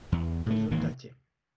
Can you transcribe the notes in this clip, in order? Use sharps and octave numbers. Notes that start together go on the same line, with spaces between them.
E2
A2 A3
G#1 D#3 E3 A#3